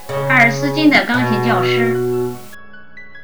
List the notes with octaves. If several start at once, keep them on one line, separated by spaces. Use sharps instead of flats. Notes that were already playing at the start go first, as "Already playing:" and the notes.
C#3
B2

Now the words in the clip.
阿尔斯金的钢琴教师。